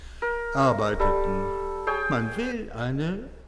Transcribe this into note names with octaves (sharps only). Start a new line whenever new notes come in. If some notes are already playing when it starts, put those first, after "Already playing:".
A#4
G3 A4
G#4 C#5 G5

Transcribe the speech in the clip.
arbeiteten. Man will eine,